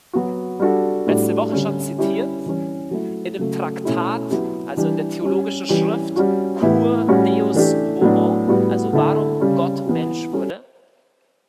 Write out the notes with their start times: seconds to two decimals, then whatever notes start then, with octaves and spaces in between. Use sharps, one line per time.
0.13 F#3 B3 F#4
0.60 G3 D4 F#4 A4
1.06 A2 G3 D4 F#4 A4
1.52 D3 G3 C#4
1.98 G3 C#4 E4 G4
2.46 E3 G3 C#4
2.91 F#3 A3 E4
3.38 C#3 F#3 A3
3.84 B2 A3 C#4 E4 G4
4.30 F#3 B3 E4 G4
4.77 E3 G3 D4 G4
5.23 G3 C#4 G4
5.69 E3 G3 C#4 G4
6.16 G3 C#4 F#4
6.61 A2 E3 B3 E4 G4
7.08 A2 G3 C#4 F#4
7.54 E3 A3 D4 G4
8.01 A2 F#3 B3 D4
8.48 A2 G3 B3 F#4
8.93 D3 A3 E4 A4
9.40 C#3 G3 C#4
9.86 E3 B3 E4 G4
10.32 G3 C#4 F#4 A4